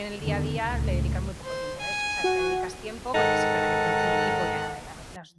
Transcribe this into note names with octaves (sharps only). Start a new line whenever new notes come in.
E2 D3 D#3
C#2 A2
C5
G#5
F#4
G#2 D#3 D#4 A4 F#5